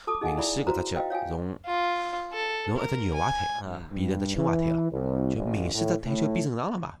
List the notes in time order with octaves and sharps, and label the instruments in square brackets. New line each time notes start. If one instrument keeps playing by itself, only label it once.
[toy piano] A4 A5 D6 D#6
D#4 G#4 D#5 F5 F#5 G#5
E4 D5 E5 B5
E4 F#4 B4 C5 A#5
B4 C5 D#5 F5 G5
C#5 F5 G5 G#5
[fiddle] F4
A4
A#4
G#5
[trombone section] G2
E3
C2
A1
A2
A2